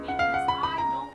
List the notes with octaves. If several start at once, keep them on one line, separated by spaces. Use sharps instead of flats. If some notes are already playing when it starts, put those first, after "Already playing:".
Already playing: C#2 C#3
F#5
F5
F#5
B5
B5
A#5